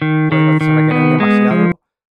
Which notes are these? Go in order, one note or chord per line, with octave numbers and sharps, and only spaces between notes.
D#3
D#3
D#3
B3
G#3
F3